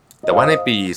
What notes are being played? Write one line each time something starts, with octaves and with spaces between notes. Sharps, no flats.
C5 D#5 F5 D#6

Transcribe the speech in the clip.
แต่ว่าในปี